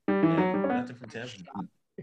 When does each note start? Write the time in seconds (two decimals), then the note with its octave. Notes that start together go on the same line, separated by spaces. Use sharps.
0.08 G3
0.23 E3
0.38 F#3
0.54 G3
0.64 C#4
0.70 B3